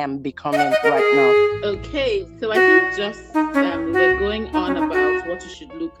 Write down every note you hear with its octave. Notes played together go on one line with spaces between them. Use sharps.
D#5
F#5
D#5
A#4
G#4
F#4
D#4
C#4
F#4
D#4
C#4
D#4
F#4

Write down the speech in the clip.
am becoming right now. Okay, so I think just um, we were going on about what you should look